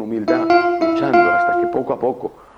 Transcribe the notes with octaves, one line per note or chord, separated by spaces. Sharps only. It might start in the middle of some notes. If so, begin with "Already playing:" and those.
E4 E5
F4 F5
E4 E5
F4 F5